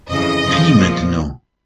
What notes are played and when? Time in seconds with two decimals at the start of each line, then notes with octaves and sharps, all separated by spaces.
0.09 F2 C#3 E3 D#5
0.43 F2 C#3 F3
0.77 A#2 F3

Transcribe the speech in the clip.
Crie maintenant,